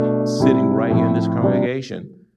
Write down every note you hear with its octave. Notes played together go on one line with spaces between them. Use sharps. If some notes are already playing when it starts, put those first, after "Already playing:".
Already playing: B2 A3 D4
C3 G3 C4 E4
A2 F3 C4 E4
C3 G3 D4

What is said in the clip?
are sitting right here in this congregation